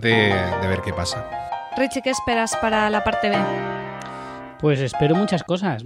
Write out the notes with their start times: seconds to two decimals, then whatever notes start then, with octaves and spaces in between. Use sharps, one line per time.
0.11 C3 G3 A#3 F4 F5 G#5
0.31 D#5 G5
0.51 A#4 D5
0.72 C5
0.92 C5
1.12 D#5 G5
1.32 F5 G#5
1.52 G5 A#5
1.72 F5 G#5
2.12 G#5 C6
2.32 G5 A#5
2.52 D#5 G5
2.72 D#5 G5
2.93 D5 F5
3.13 D5 F5
3.33 C2 C3 G3 D4 F4 D#5 G5
4.93 F5 G#5
5.14 D#5 G5